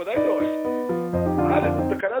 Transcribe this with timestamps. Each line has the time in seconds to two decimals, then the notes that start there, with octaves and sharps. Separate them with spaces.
0.16 D#4 B4 D5
0.40 D#4
0.65 B3
0.89 F3
1.13 F2 C5 D#5
1.26 D#4 G4
1.38 D3 D4 F4
1.50 D#4 G4
1.62 F2 D4 F4
1.78 C4 D#4